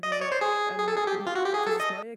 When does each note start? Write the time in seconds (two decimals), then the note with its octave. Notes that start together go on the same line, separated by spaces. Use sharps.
0.03 D#5
0.12 D5
0.21 C#5
0.32 C5
0.41 G#4
0.78 G#4
0.88 A4
0.97 G#4
1.07 G4
1.27 F4
1.35 F#4
1.45 G4
1.54 G#4
1.67 A4
1.80 D#5